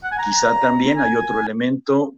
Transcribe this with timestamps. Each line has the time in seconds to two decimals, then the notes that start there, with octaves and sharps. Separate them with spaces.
0.04 F#5
0.12 G#5
0.19 A#5
0.97 G#5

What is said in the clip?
Quizá también hay otro elemento